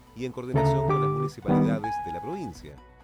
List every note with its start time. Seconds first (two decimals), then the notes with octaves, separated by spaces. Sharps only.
0.54 D2 C#3 A4 E5 A#5
0.88 D3 G4 D6
1.48 D#3 G3 B3
1.84 G#5